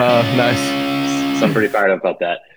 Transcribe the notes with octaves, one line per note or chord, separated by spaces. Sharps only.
C#4 F4